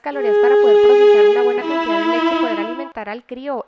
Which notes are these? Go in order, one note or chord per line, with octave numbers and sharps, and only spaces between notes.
G#4
E4